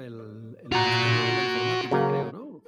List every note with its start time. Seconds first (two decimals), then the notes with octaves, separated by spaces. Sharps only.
0.72 F4 F#4 A#5
1.91 C#3 F#3 A#3